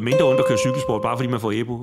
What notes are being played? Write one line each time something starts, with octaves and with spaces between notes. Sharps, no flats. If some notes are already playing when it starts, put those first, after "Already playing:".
C5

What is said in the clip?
mindre ondt at køre cykelsport, bare fordi man får EPO.